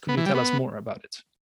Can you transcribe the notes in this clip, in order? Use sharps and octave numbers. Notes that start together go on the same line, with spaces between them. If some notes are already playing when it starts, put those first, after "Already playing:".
B3
E3
G3
B3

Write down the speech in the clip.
Could you tell us more about it?